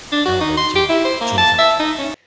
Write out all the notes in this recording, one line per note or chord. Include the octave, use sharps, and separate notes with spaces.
D4
F#4
D#4
C6
G4
E4
C5
A#3
A5
E5
D#4
C#4